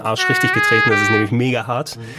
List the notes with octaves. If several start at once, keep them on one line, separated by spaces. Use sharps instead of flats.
F#4
G#4
G4